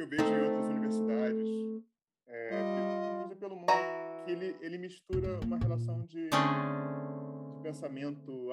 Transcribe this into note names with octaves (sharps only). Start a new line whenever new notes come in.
A3 C4 D#4
G3 F4 D#5
E3 E4 F#4 A#5
E1
G#2
A#3
A#2
D3 A3 C4 C#4 G#4